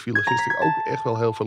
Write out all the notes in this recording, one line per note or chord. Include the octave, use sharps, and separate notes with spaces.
G#6
A#5
B6
G#6
A5